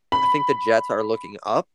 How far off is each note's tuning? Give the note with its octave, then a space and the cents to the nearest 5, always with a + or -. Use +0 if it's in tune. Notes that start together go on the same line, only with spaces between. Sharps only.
B5 +10